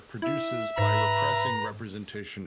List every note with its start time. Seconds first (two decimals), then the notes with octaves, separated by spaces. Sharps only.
0.22 E4 E5
0.78 G#2 B4 A#5